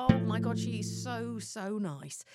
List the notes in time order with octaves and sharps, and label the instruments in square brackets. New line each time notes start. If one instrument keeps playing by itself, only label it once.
[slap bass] A2 F3 A3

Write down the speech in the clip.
Oh my God, she is so, so nice.